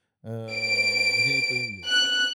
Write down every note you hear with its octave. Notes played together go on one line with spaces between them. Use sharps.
D7
F#6